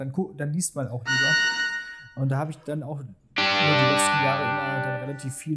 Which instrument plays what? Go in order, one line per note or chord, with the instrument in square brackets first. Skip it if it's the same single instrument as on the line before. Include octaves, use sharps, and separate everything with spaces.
[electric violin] A#5 F#6
[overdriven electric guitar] D4 G4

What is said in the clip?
dann, dann liest man auch lieber. Und da habe ich dann auch ja, die letzten Jahre immer dann relativ viel